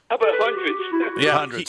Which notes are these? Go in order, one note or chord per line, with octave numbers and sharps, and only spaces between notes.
A4
B4
G4
F#4
G4
F#4
E4
F#4
F#4
G4